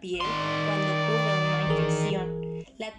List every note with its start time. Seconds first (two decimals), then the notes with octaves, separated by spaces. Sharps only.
0.21 D#3 D5 C6
1.70 E3 G#4 A#4